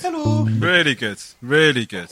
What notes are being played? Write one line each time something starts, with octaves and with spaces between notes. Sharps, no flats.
A2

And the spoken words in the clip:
Hello. Really good. Really good.